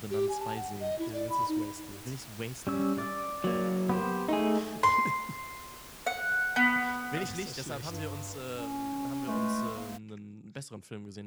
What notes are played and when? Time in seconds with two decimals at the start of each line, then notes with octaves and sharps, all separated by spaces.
0.11 G4
0.29 G#5
0.40 A5
0.56 F#5
0.80 D#5
0.99 E4
1.13 D5
1.30 B5
1.48 D#4
2.67 G3 C#4 E6
2.98 D5
3.44 F#3 A#3
3.89 B3 G4 C5
4.29 A3 D#4 G#4
4.83 C6
6.06 F#5
6.56 B3
7.86 G2
8.57 C#4
9.27 E3 G#3 A3
9.76 A#3